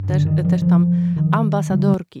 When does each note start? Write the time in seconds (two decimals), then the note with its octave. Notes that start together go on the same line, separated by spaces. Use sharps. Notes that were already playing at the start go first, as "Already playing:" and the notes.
Already playing: G2
0.09 D3
0.26 D#3
0.44 F3
0.62 F3
1.16 D#3
1.70 D3 G3